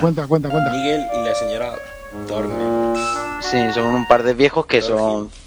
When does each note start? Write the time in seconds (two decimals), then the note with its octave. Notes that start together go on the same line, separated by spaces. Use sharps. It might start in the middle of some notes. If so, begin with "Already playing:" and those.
0.50 F5 F6
1.09 D5
1.73 C#5
2.11 G#2
2.28 G#2
2.48 A#2
2.95 E6
3.14 D4
3.44 F#4
3.73 A#5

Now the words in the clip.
Cuenta, cuenta, cuenta. Miguel y la señora Tornel. Sí, son un par de viejos que son